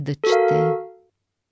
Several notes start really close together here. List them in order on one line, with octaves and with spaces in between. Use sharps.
A4 F#4 A#4 F5